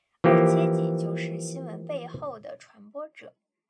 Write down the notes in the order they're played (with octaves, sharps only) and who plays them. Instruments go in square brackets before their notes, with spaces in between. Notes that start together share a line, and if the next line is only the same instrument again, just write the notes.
[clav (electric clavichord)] E3 F3 A#3 G4